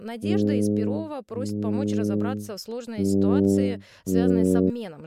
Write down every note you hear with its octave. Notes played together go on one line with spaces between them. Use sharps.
G#2
G#2
G2
F#2